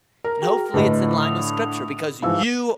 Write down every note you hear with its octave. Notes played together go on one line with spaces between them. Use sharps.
A#4
F#4 G#4 G5
A2 D3 B4 D#5
D#6 F7
G#2 E3 F3 F5 E6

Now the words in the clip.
And hopefully it's in line with Scripture because you